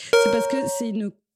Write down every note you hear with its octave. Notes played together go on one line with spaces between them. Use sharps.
A#4 C#5 A#5